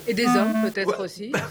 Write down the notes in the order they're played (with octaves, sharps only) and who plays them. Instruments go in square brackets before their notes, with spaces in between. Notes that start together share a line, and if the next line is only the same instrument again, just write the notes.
[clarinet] B3
A3
A3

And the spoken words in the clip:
Et des hommes, peut-être aussi.